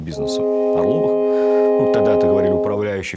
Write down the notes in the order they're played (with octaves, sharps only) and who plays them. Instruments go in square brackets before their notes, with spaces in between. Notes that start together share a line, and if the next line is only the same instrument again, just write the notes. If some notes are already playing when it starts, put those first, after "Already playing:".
[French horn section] C4 G#4 D#5